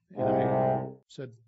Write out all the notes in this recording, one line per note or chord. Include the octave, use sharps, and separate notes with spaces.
C2 G#2 C3